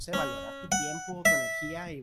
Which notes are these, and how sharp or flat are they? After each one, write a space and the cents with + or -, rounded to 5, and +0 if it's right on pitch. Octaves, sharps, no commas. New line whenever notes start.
C#4 -10
F#5 +5
E5 -10